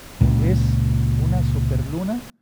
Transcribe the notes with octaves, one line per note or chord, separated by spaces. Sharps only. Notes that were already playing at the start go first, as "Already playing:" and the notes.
C#2 A#2